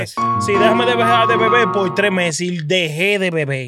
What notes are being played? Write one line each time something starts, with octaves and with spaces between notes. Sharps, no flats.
A#2 C#6
F#3 A#3 F4 C#6
A#2
D#6
C#6
F#3 A#3 F4 C6
C#6
D#6